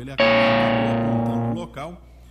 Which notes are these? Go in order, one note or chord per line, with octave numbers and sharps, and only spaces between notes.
A#2 C#5